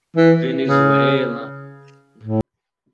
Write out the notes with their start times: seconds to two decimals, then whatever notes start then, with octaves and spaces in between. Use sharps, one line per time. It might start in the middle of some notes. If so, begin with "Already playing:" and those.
0.16 E3
0.68 C#3
2.23 A2